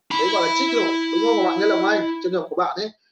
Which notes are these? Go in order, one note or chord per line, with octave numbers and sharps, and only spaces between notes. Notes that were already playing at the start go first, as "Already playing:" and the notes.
E4 B5